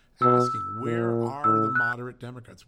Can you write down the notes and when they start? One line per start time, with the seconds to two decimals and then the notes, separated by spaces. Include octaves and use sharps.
0.21 B2 E6
0.83 A#2
1.44 A2 E6
1.75 F#6